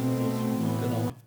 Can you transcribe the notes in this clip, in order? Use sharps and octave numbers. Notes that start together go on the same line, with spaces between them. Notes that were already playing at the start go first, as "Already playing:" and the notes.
Already playing: B2 A3 C4
A2 E3 B3